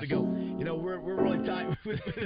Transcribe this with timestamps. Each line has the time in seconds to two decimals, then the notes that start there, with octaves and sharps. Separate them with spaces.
0.11 C3 F#3 A3 D#4 F#4
1.18 D#3 A3 C4 F#4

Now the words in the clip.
to go, you know, we're we're really tight with